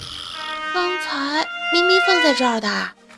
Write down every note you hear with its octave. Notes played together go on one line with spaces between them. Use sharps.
D#4
F5
B4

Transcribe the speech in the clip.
刚才明明放在这儿的，